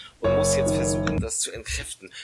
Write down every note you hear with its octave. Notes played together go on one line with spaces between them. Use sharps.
F#1 C#5
D#3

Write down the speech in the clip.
und muss jetzt versuchen, das zu entkräften.